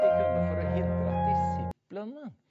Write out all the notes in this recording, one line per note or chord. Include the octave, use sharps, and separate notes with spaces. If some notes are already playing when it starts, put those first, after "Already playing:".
Already playing: C4 D#5 F5
F2 G5
F2
C2
C2
C#3 G#5
A#3